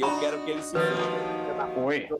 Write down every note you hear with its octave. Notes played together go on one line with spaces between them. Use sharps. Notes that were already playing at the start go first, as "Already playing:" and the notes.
D4 D#4 F#4 F#5 A#5 B5 C#6
D#2 D#3 F3 F#4 B4